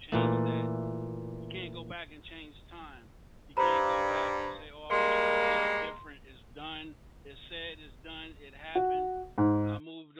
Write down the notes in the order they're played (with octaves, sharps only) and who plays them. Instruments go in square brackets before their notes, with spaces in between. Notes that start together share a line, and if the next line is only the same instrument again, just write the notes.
[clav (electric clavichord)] A#2 E3 A3
[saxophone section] G2 [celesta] C5 A#5 B5
[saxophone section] G3 G#3 A#3 [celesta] C6
[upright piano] F#4
G#2